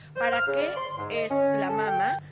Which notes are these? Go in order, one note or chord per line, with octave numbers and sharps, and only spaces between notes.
C5
F6
C#3
D5
C6
G#2
D#5
C#4
A4
G5